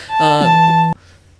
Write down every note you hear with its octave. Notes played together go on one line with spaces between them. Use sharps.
A5
E3 A5